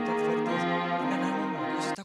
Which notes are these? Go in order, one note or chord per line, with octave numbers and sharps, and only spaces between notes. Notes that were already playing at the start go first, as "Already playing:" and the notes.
Already playing: D#3 A#3 G#4
F3 C4 F4
D#3 C4 D#4
D#3 C4 F4